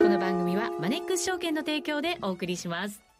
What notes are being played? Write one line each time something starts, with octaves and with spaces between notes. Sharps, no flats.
F4 G#4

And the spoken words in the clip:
この番組はマネックス証券の提供でお送りします。